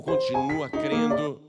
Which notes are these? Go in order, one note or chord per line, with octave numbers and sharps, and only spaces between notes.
C5
G#5
B6
D#4
A#3
D5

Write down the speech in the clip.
continua crendo